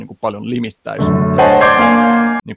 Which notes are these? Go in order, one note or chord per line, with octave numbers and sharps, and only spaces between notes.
F#2 D3 A3
C5 C#5 D#5 F#5 G#5 A5
D5 C6 D6 G6 G#6 C7
A#3 F5 G#5